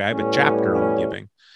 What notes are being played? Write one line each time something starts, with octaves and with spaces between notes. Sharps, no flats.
A2 G3 B3 C#4
C#4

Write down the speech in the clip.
I have a chapter on giving,